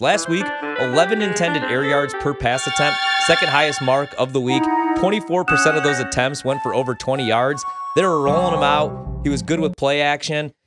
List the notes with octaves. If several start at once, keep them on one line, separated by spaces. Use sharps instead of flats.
E3
C5
D4
D3
B4
G4
G#3
D4
C4
A4
G4
G5 C#6 F6 A6
D#4 E4 F#5 A#5
C#4 F#5 D#6 F#6 E7
G6 A#6
A5
F#5
C#6
C2 G3
C3
A#1
F3
F#3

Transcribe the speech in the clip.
Last week, 11 intended air yards per pass attempt, second highest mark of the week. 24% of those attempts went for over 20 yards. They were rolling him out. He was good with play action.